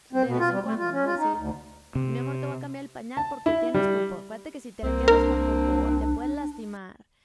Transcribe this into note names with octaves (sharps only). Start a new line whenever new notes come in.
C4
B2
F4
G3
A3
F4
C#4
F4
D#4
D2
C3
A5
E4
G3
C2 A#3 C4
D4 A#4